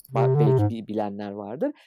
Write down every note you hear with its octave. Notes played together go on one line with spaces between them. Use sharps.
C3
D3
C3
G#2